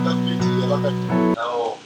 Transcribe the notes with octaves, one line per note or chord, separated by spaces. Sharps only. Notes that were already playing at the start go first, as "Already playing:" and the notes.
Already playing: B2 F#3 B3
B2 F#3 B3
F#3 B3 E4 A4 C#5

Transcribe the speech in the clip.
gavumenti yeyabagatta No,